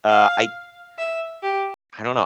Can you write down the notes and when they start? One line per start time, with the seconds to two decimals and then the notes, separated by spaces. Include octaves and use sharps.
0.09 F5
0.98 E5
1.43 G4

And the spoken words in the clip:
Uh I I don't know.